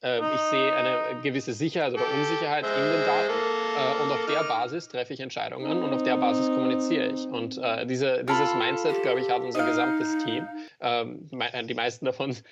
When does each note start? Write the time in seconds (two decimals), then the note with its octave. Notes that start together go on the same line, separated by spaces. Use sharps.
0.20 D#4
1.97 G4 A4
2.63 G#3 C5 E5
3.29 A#3 A4
4.28 D#4 D6 F6
5.59 C4 D#4
8.28 F4 A4 B5
8.89 G4
9.55 D#4 D#5 F5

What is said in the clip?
ich sehe eine gewisse Sicherheit oder Unsicherheit in den Daten äh, und auf der Basis treffe ich Entscheidungen und auf der Basis kommuniziere ich. Und äh, diese, dieses Mindset, glaube ich, hat unser gesamtes Team. Ähm, die meisten davon